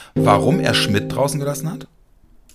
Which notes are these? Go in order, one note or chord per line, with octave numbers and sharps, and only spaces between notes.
D#3 C4 G4 A#4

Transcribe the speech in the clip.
warum er Schmidt draußen gelassen hat?